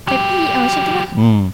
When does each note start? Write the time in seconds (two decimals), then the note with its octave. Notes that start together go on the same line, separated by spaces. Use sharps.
0.07 F#3 G4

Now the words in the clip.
Tapi ah, macam tu lah. Hmm.